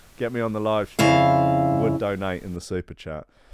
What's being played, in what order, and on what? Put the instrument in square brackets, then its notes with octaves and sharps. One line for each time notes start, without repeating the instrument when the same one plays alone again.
[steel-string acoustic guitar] F2 C#3 E4 F5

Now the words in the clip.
Get me on the live stream. Would donate in the super chat.